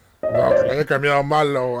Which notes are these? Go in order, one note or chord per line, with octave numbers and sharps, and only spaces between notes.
D#5
D5 E5
C5 D5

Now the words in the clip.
No, que lo haya cambiado malo.